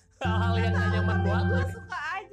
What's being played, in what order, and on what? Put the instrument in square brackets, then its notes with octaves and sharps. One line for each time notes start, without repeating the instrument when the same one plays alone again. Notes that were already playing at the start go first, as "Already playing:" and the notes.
[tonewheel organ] F#2 F3 G5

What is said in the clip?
hal-hal yang gak nyaman buat lu? suka aja.